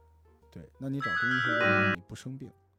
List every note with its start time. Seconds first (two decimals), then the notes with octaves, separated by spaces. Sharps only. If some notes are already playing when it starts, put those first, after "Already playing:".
1.01 E6 G#6 B6
1.15 D#6 F#6 G#6
1.31 E6 F6 G6
1.45 D#4 F#4 D5
1.61 G#2 F#3 G3 D6 A#6 D#7